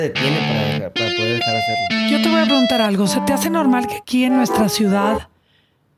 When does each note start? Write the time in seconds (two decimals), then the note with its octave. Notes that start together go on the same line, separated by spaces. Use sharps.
0.16 D2
0.96 F4
1.41 F5
1.90 A3
2.49 E5
3.05 G3 D4
3.61 G#4
4.28 C#4 G4 D5
4.47 A3 B3 C4 E4 F4 G4
4.64 G#4
4.85 G#2 F5
5.00 C#4 G#4 A4 C5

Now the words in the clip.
detiene para, dejar, para poder dejar de hacerlo. Yo te voy a preguntar algo. ¿Se te hace normal que aquí en nuestra ciudad